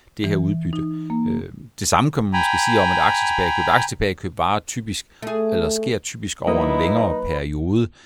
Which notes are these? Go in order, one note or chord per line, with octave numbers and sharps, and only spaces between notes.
E3
D#4
A#3
G5 G#5 A#5 B5
A3 G#4
A#2 F#3 A#3 B3 D#4 E4 B4 D#5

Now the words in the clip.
det her udbytte. Øh, det samme kan man måske sige om et aktietilbagekøb. Et aktietilbagekøb varer typisk eller sker typisk over en længere periode.